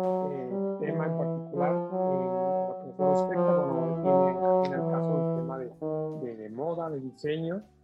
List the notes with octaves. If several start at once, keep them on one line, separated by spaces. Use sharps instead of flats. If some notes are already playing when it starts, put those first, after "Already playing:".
Already playing: F#3
G3
E3
F3
F#3
F#3
F3
E3
F#3
F#3
E3
D#3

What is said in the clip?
eh, tema en particular en, lo que nos respecta, bueno, viene, viene al caso el tema de, de, moda, de diseño,